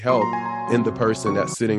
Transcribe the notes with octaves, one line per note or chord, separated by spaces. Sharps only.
A#2 F#3 C6
A#5
G#5
A#5
C3 F#3 C6
C3 D#3 F#3 C#6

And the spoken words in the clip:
health in the person that's sitting